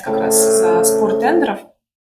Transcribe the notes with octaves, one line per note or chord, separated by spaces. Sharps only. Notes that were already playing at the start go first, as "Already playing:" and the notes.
A2 C#3 A3 C4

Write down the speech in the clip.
как раз за сбор тендеров.